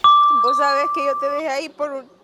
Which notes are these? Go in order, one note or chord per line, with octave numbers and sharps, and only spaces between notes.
D6